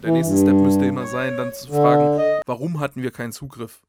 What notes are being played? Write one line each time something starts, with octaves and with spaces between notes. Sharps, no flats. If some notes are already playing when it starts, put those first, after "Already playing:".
E3
G2
C#5
D3
D#5